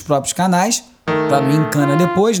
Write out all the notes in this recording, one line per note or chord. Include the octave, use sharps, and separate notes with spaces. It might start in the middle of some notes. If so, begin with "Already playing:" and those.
D#3 A3
F4